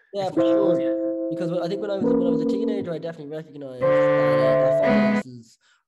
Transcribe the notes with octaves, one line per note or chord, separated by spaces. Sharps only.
E4 C5 E5
A#3 C#4 A#4 B4
D3 C5
E5
G#3 B3